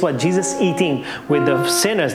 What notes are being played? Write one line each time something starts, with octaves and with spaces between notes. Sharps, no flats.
C#4
F4